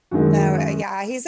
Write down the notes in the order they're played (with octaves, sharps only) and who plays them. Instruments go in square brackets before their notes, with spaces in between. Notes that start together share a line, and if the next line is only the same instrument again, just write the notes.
[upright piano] F#2 D#3 G#3 F#4